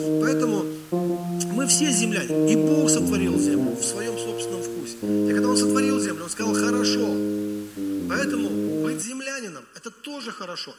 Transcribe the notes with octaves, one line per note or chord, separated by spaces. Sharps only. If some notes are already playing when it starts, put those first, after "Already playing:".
Already playing: D#3
F3
F3
D#3
D#3
F2
G2
C3
A#2
G#2
G#2
G2
F2
G#2
G2
G#2
D#3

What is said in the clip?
Поэтому мы все земляне. И Бог сотворил землю в своем собственном вкусе. И когда Он сотворил землю, Он сказал, хорошо. Поэтому быть землянином, это тоже хорошо.